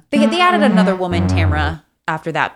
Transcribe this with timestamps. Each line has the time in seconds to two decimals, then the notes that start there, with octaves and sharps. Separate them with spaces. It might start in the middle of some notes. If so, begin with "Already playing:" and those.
0.15 A3
0.34 A3
0.53 G#3
0.72 F#3
1.11 F#2
1.29 F#2
1.49 E2